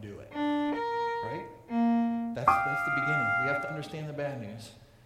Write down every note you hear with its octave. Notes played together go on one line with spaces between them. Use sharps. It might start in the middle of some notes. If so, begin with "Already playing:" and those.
D4
A#4
A#3
F5 G5 D6 D#6